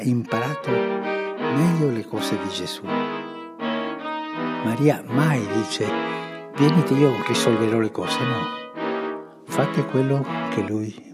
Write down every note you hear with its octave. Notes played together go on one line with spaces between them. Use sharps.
A#4 C#5
E3 G3 A#3 G4 A#4
D#4 G4
D#3 G#3 B3 E4
G3 C#4 D#4
D#3 G#3 B3 E4
D#3 A#3 C#4 E4
D#4
E3 G3 B3
E3 G#3 B3
D#4 G4
E3 A#3 C#4 E4 G#4
E3 G3 B3 G4 A#4
G#4 B4
E3 A#3 C#4
D#3 A#3 C#4 B4 D#5
E3 A#3 C#4 D#4 G4
E3 G#3 C#4 E4
D#4
E3 A#3 C#4 E4